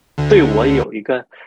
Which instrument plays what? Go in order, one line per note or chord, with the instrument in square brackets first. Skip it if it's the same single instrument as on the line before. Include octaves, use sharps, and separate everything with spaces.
[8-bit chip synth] D2 D3